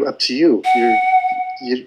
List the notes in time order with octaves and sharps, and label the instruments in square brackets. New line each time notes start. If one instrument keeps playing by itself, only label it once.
[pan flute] F#5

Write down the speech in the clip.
up to you. You're you,